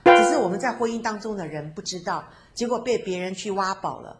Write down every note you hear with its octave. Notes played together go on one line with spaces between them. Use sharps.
F4 B4 F5 G5